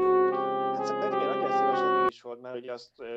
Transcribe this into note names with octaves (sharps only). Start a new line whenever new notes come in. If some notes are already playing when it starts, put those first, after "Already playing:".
Already playing: C#3 F3 G#3 C4 F#4
G4
G#4
G4
G4
F#4